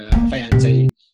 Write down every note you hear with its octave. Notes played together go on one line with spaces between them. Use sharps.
A#3
C3